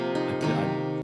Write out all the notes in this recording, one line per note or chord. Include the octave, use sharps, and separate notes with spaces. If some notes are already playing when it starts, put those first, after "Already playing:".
Already playing: C3 F3 A#3
D#4
C3 D#3 A#3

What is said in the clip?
I, I'm